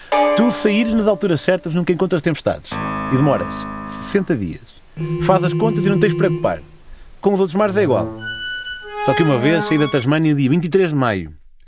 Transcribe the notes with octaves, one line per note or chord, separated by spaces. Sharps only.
D3 G#4 D5
G#1
D#3 E3 F4
A2
F#6
G#4
G#3
C#6